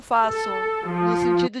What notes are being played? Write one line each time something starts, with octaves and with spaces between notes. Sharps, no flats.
A4
F3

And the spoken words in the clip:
faço, no sentido